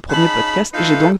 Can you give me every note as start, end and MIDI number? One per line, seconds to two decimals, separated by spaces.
0.10 0.60 49
0.10 0.60 63
0.10 0.60 81
0.10 0.60 83
0.73 1.08 53
0.73 1.08 57
0.73 1.08 63
0.73 1.08 69
0.73 1.08 71
0.73 1.08 77